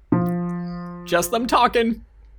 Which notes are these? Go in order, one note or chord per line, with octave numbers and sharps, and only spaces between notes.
F3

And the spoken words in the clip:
just them talking.